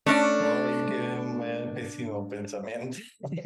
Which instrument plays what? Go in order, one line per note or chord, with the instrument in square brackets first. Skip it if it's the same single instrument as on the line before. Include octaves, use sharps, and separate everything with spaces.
[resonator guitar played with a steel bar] A3 C#4 D5 [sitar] D4